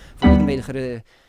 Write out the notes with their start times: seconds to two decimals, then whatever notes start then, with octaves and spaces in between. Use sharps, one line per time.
0.22 D#2 G3 B3 F#5 B5